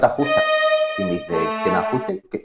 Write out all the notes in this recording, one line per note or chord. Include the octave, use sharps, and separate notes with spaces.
D#5
A3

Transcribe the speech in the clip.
te ajustas? Y me dice, ¿que me ajuste?